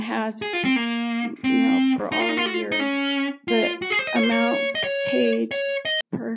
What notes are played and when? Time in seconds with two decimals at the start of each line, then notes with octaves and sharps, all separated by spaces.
0.42 G#4
0.53 F4
0.65 C4
0.76 A#3
1.44 C4
2.12 D#4
2.20 F4
2.29 D#4
2.37 F4
2.46 F#4
2.54 F4
2.72 D#4
2.80 C#4
3.48 F4
3.82 F#4
3.90 G#4
3.99 C5
4.07 D#5
4.16 C#5
4.23 C5
4.31 C#5
4.75 D#5
4.84 C#5
5.51 C#5
5.85 D#5